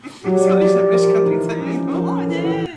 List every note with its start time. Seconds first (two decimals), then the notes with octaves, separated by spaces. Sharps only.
0.24 F#3 G4
0.41 D5
0.58 F3 D5
0.75 G4
0.93 F3 A#4
1.08 A#4
1.26 E3 D#4
1.43 D#4
1.59 F3 C#4
1.76 C#4
1.93 F3 A#4
2.10 C#4
2.26 E3 A4
2.43 E4